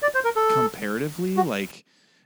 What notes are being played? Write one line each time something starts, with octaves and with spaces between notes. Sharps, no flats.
D5
C5
A#4
A4
F#4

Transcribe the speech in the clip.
comparatively like